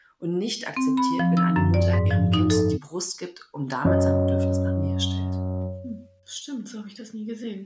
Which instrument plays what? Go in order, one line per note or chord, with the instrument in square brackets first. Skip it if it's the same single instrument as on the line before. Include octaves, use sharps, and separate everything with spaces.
[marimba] C4
B5
F3
E6
F#2
D5
G#2
F3
D#4
A4
[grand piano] F#2 D#5